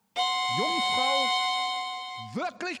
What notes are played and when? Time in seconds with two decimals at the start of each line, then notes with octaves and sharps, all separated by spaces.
0.16 F#5 C6